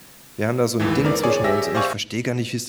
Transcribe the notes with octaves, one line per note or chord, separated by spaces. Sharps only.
D#2 G#2 E3
C4 A#4 D5
G#4 C#5 D5 G#5
G4 E5 E6 A#6
C5 D5 F5 G#5 C#6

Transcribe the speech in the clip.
Wir haben da so ein Ding zwischen uns und ich verstehe gar nicht, wie es